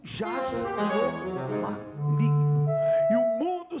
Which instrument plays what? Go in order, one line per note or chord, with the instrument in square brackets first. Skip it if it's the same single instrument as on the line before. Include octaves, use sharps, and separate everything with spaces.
[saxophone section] F4
C4
A#2
G4
G#3
C#5
E2
F#3
C3
G#2
G#2
[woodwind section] D3
E5